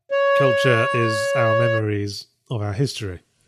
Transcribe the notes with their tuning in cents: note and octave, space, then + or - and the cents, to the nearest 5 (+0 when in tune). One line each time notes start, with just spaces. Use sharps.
C#5 +10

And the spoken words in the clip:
culture is our memories of our history.